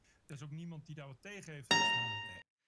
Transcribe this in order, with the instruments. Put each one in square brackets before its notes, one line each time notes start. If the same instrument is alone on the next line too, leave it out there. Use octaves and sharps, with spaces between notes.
[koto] A#5